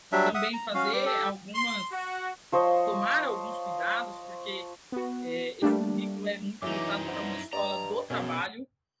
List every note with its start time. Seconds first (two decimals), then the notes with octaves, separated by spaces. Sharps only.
0.12 F#3 G3 D4 E5
0.34 E5 F#5 D#6
0.54 A#5
0.74 C#4 F#4 F5
0.93 G3 D6
1.06 G4 A4
1.54 C6
1.92 F#4
2.52 F3 C5 C#5 D#5
4.92 B3 F#4
5.62 G3 A3 A#3 D4 G4
6.62 F#2 E3 F#3 D#4 G#4 C#5 E5 D6
7.07 B3 D4 E4 C5
7.53 G2 D5 D#5 G5 A#5
8.10 F#2 B2 C#4 G#4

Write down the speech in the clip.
também fazer algumas, tomar alguns cuidados, porque é, esse currículo é muito voltado para uma escola do trabalho,